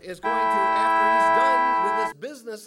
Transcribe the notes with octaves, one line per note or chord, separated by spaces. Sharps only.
A3 E4 E5 G5